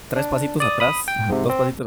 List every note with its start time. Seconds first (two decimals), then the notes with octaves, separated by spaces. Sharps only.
0.16 D4
0.60 D5 D#6
0.80 B5 D#6
1.08 G5
1.29 G#2 C3
1.49 C4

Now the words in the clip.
tres pasitos atrás, dos pasitos